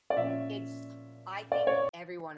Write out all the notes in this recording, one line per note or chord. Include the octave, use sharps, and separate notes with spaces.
D5
A#2 F3 C#4 E5
D5
C#5